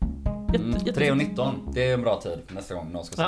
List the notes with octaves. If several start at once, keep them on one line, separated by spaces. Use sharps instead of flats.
C#2 A#3
D#3 G#3
F3 D#4
F#3 G#3
C#2
G#3
G#3
C#2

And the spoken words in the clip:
Jätte, Mm, jättefint. 3 och 19, det är en bra tid nästa gång någon ska Ja.